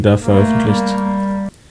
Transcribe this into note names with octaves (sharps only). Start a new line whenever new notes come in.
A#3
G3
A3
G3 A#3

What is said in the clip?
da veröffentlicht.